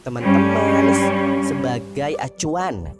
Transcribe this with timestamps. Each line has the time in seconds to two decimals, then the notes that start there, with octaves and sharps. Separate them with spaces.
0.23 G2 G3 C#4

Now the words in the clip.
teman-teman sebagai acuan